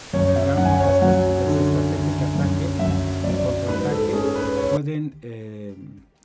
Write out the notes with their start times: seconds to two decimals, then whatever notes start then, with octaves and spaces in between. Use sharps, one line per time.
0.13 F#2 C#5
0.36 E5
0.57 F#2 F#5
0.65 G#5
0.73 F#5
0.80 C#5
1.02 F#3 F#5
1.46 D3
1.91 D3
2.35 F#2
2.79 F#2 E5
3.24 F#3 D5
3.68 G#2 B4
3.91 A4
4.13 C#4 G#4
4.35 B4
4.57 C#5